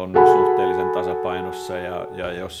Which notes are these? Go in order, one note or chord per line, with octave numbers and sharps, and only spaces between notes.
F#4 G#4 A4 F#5 G#5 B5